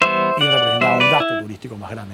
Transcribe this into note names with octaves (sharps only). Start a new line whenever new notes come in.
E3 G3 B3 C5 E5
D5 F#5
E3 G3 B3 C5 E5
B4 D5
E4